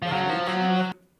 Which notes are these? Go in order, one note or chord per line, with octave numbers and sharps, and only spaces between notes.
F3
F#3
F3
F#3